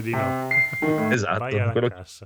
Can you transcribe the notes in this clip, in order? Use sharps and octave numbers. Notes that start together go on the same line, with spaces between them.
C3
C7
D#3
A2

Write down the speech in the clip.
di no. Esatto, Vai alla quello- cassa.